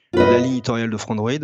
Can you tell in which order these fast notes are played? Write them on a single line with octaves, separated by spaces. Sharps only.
F4 B4 D#5